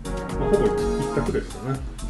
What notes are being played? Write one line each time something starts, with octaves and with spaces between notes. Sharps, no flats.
D#3 F#3 C#4 A#4
G#4
F3 A#3 D#4
F4